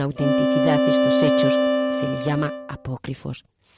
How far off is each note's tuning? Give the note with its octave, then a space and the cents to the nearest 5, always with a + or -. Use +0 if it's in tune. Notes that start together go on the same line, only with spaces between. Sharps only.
C4 +0 D5 +0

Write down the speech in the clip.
autenticidad estos hechos se les llama apócrifos.